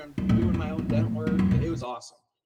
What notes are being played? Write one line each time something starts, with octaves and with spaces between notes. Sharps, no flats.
F#2
A2
F#2
F#2
F#2
A2
F#2
F#2
B2